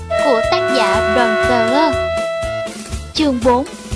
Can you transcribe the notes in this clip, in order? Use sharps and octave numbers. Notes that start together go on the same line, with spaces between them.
D#5 E5
F#4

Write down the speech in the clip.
của tác giả Don Taylor Chương 4